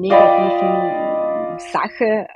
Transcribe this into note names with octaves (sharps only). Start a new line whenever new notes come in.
F4 D5 D#5 F5 G5 B5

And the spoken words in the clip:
negativen Sache